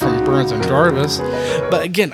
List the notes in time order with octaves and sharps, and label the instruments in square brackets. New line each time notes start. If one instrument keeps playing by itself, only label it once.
[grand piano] C#2 D#4 F#4
C#2
F2 F#4 A#4
C#3
B3 G#4 B4
B4 D#5
B3 A#4 C#5
A#4 C#5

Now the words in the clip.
from Burns and Jarvis. But again,